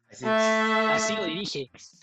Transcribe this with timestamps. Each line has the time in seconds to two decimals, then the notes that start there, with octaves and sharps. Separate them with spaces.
0.24 A3 E5